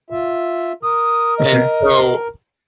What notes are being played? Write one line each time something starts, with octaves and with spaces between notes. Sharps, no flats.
F4 E5
A#4 D#6
D#5